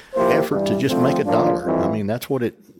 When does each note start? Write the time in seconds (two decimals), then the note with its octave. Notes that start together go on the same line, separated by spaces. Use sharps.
0.13 F3 A#3 E4 G4 C5
0.50 G2 E3 G3
0.86 D3 F3 A3 C4
1.23 A2 F3 A#3 D4 F4
1.61 F2 E3 G3 C4 F4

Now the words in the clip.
effort to just make a dollar. I mean, that's what it